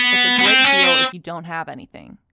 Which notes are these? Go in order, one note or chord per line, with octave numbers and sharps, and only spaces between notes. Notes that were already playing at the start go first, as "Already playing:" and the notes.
Already playing: B3
B3
C4
C#4
C4